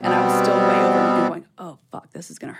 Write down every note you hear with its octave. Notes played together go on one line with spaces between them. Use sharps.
B2 G3 B3 C4